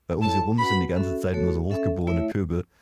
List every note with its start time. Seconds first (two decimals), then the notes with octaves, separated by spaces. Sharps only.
0.22 E4 A4 C#5 A5
0.58 C#4 F#4 B4 F#5 B5
0.96 C#4 F#4 A4 E5
1.34 A3 F#4 A4 C#5
1.70 C#4 A4 E5
2.07 A3 E4 C#5 E5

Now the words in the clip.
Weil um sie rum sind die ganze Zeit nur so hochgeborene Pöbel